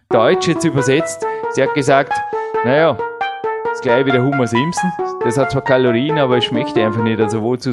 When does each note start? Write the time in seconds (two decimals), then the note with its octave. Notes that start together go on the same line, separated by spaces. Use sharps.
0.11 F#4
0.34 F#4
0.56 E4
0.78 B4
1.00 E5
1.22 A4
1.43 A#4
1.66 A#4
1.88 B4
2.11 G#5
2.33 A4
2.54 A4
2.78 F5
2.99 A#4
3.21 G5
3.44 A4
3.65 A#4
3.89 A#4
4.10 F5
4.32 F5
4.55 B5
4.77 G#5
4.99 F#4
5.21 A4
5.43 F5
5.66 A#5
5.87 E5
6.09 A4
6.32 G#4
6.54 D4
6.76 F4
6.99 A#4
7.21 G#4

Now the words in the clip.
Deutsch jetzt übersetzt, sie hat gesagt, naja, das gleiche wie der Homer Simpson. Das hat zwar Kalorien, aber es schmeckt einfach nicht. Also wozu